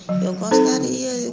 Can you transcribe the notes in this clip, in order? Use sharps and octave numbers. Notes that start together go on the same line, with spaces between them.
F#3
C4 D#4 A4 C5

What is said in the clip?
Eu gostaria